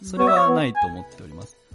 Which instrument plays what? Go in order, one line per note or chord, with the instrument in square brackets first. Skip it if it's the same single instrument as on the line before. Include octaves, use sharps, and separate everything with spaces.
[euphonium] B3 [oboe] C#5
[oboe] E5
C#5
[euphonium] B3
[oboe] G#5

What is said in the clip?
それはないと思っております。